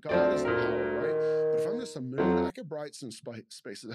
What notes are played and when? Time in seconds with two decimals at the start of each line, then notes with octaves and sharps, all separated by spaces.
0.09 D2 F3 C4 D5
0.45 A#2 A#4
1.01 D#3
2.18 F2 F#3 C4